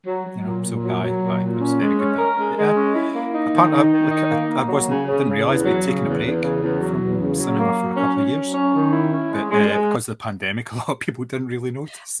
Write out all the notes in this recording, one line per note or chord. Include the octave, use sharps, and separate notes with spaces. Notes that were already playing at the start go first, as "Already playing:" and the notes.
F#3
F#3
A#2
A#2
F#3
F#3
A#2
A#2
C#4
G#3
C#4
A#4
G#3
G#3
C#4
E4
A#3
D#4
D#3
D#4
D#3
D#4
A#3
A#3
F#3
C#3
C#3
C#3
E2
F#3
C#3
E2
E2
C#3
E2
F#3
E2
C#3
F#3
A#3
F#3
C#4
C#4
F#3
C#4
D#3
E4
C#4
G#3
G#3
G#3